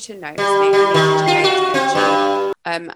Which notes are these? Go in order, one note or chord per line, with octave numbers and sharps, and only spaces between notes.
G3
G3
D#3
F4
F#4
C4
G2